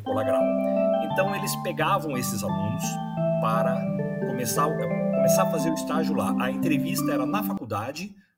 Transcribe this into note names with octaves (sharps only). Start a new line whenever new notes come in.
C4 G5
E5
G3 D5
D5
A3 E5
G5
D3 A5
C6
A3
D3
G3 D6
E3 A5
A3 G5
E3 E5
G3 E5
D5
D3
A4
A3 G4
E3 A4
C5
G3 D5
E5
E3
A5
C4
G3
C4
D3
D4 D6
G3